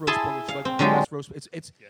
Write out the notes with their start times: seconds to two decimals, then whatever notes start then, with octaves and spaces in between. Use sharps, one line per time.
0.07 E4 G#4 A5 C6
0.48 F5
0.65 C4
0.79 D3 F#3 G#3 F4 G4